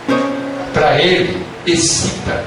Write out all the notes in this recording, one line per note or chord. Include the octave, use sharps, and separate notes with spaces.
C#4 A#4 C5 C#5 D#5